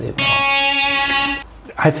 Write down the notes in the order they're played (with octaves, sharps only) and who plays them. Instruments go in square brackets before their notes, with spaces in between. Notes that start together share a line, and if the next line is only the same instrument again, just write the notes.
[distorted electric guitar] C#4